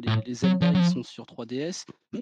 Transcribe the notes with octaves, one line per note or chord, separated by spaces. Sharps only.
A2
F#3
F3
F#3
F3